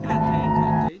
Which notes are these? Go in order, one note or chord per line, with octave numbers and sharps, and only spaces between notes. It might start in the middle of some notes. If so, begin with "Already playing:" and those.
Already playing: G#1
D2 A5
D2
A#5
D2 A5
G#5